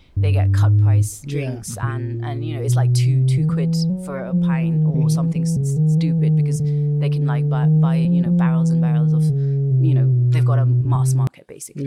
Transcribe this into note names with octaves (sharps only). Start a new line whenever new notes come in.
G2
G#2
A#2
B2
C3
D#3
E3
F#3
F3
E3
D#3
D#3
E3
E3
C#3
D#3
E3
D#3
D3
D3
D#3
E3
F3
F3
E3
D#3
C#3
C3
B2
B2
C3